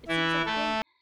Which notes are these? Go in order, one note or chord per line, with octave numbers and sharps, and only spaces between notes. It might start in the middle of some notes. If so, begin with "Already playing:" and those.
E3 E4
A3 A4